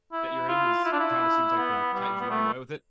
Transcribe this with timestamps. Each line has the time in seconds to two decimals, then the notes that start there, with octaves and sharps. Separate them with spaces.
0.12 E4
0.49 F4
0.85 E4
0.92 D4
1.00 E4
1.57 B3
1.93 G3
2.20 B3
2.30 A3